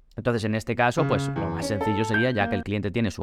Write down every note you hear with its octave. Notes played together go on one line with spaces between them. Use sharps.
C#3
E2
C#4
A4
G6
A#3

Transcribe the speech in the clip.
Entonces, en este caso, pues lo más sencillo sería, ya que el cliente tiene su